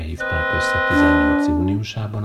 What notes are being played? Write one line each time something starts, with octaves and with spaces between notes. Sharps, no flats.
C4 B4 D#5
D4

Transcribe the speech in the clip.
hívták össze 18. júniusában